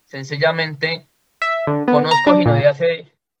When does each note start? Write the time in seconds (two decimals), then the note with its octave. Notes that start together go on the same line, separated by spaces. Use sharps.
1.42 E5
1.67 D3
1.88 B3
2.11 A#5
2.27 D4
2.46 A#2